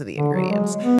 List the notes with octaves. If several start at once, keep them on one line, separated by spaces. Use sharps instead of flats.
D3
F#3
G#3
B3